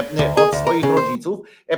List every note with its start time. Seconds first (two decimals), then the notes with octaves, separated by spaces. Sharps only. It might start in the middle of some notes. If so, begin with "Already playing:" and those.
0.19 D2
0.37 G#4
0.52 D2
0.67 A#4
0.83 C#3
0.97 C5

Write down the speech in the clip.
od swoich rodziców,